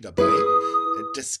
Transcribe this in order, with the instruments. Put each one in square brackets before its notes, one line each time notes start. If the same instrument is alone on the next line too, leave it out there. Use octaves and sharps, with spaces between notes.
[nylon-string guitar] E4 G#4 B4 [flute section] D#6